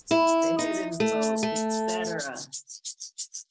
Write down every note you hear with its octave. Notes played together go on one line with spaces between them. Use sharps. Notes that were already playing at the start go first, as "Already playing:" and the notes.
E4
D#4
A3
A3